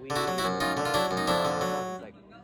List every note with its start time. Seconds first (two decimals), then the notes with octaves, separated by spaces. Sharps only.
0.10 D3
0.16 E4 F#4
0.27 F#3
0.38 E4 F#4
0.44 F#2
0.60 F#2 D#4 F4
0.77 D3
0.85 F4
0.94 F#3 D4 E4
1.11 F#2
1.17 D#4
1.27 F2 D4 E4
1.45 D3
1.61 F#3